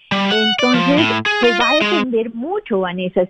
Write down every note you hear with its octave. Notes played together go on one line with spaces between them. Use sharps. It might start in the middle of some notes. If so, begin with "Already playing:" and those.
G3
F#5
D5
F3
A2
G#4
F4
D#5
G#3